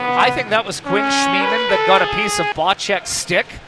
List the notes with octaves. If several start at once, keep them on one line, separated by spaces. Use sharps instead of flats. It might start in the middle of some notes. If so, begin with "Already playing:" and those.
Already playing: B3
C#4
B4
A4
G#4